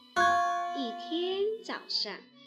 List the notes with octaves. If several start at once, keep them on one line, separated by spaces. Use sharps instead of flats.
F4 C#6 F#6 G#6